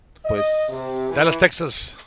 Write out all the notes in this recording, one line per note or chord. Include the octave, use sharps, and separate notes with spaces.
D#5
C3
E3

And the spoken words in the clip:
Pues Dallas, Texas.